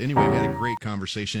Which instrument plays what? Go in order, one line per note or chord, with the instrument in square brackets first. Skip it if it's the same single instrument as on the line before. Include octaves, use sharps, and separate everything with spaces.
[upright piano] E2 C#3 G3 C#4 [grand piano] A#5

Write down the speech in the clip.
Anyway, we had a great conversation.